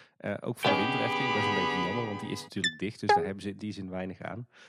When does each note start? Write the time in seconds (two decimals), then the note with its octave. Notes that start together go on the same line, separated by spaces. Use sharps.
0.65 D3 B3 C#4 D#4 G4 G#4 B4 B5
2.64 A6
3.09 G#4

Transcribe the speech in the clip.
Uh, ook voor de Winter Efteling. Dat is een beetje jammer, want die is natuurlijk dicht. Dus daar hebben ze in die zin weinig aan.